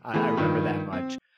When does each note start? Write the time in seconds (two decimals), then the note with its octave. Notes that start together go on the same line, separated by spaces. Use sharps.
0.14 E3 A3 B3 G#4
0.37 G2 D#3 F3
0.93 C4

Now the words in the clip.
I, I, remember that much.